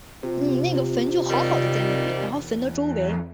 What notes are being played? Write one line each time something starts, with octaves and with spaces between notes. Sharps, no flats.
C3 F4
A#2 D#3 G3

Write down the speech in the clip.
嗯，那个坟就好好的在那里，然后坟的周围